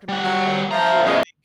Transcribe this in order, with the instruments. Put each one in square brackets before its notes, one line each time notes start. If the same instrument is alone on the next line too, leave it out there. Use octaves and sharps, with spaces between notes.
[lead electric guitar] G3 F#5
[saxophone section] F#3
[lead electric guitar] D3 A#5 [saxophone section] F3 [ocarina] E5
[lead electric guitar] F#2 B2 [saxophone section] F3 G#3